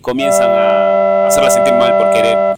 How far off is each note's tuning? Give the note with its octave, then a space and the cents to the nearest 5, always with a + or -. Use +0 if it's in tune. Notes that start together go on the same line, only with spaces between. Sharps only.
G3 +0 E5 +30